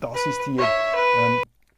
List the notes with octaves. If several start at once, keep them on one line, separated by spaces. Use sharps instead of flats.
B4
C#5 E5
B4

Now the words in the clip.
Das ist hier ähm,